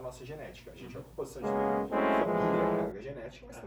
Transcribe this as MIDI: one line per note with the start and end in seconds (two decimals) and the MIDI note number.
1.42 1.84 42
1.42 1.84 49
1.42 1.84 56
1.42 1.84 58
1.42 1.84 59
1.42 1.84 61
1.92 2.23 54
1.92 2.23 56
1.92 2.23 57
1.92 2.23 60
1.92 2.23 61
1.92 2.23 64
2.25 2.87 45
2.25 2.87 52
2.25 2.87 53
2.25 2.87 56